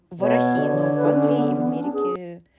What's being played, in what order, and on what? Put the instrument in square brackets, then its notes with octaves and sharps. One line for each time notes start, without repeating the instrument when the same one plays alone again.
[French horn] B2 [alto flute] C#5
[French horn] D3
[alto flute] B4
D4
C#4
B3
B3
C#4
D4
G#4